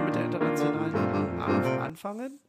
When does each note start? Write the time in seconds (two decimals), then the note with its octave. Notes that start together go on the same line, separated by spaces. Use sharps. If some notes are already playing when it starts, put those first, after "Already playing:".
Already playing: D#3 A#3 D4 F4
0.14 A#2
0.40 D#3 A#3 D4 F4
0.58 D3
0.76 A2
0.93 G2 A#2 A3 C4 F4
1.11 G2
1.28 F2
1.46 G2 A#2 A3 C4 F4
1.64 C3